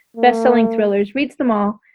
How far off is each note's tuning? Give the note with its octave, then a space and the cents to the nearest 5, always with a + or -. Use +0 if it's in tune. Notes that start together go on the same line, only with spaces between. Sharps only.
A#3 -45